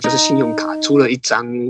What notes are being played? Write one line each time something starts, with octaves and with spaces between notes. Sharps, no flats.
D#4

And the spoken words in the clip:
就是信用卡出了一张